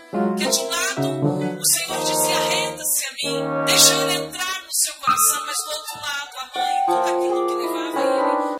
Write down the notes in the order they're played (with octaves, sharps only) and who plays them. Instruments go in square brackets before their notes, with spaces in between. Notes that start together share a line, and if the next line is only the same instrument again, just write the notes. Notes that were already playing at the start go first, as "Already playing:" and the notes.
[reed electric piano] F#3 G#3 F4 F#4
C4 A#4 E5
C#3 D#4 F#4 E5
D3 F3 F#3
[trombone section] D#2 F3 D#4
D#2 D#3 C#4
[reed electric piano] D#6 E6
[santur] F#5 G5
F3 A#3
G#4 D6
D#4 E4
C4 C#4 A#4 B4
D4 D#4 B4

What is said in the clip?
Que de um lado, o Senhor dizia: Renda-se a mim, deixa ele entrar no seu coração. Mas do outro lado, a mãe, levava ele